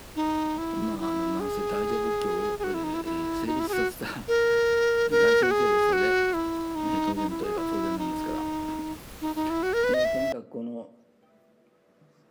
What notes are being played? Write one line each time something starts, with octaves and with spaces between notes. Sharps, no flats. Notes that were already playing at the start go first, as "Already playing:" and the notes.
D#4
E4
E4
G#4
G#4
F#4
E4
D#4
E4
E4
D#4
E4
G#4
F#4
A#4
A#4
F#4
G#4
F#4
E4
D#4
D#4
E4
G#4
E4
D#4
D#4
D#4
E4
F#4
A#4
B4
D#5
E5